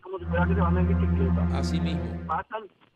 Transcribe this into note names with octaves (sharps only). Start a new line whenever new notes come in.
E2 F3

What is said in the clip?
como si fuera que se van en bicicleta. Así mismo. Pasan.